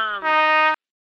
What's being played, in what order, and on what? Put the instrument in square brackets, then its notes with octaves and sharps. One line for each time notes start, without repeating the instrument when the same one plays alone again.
[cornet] D#4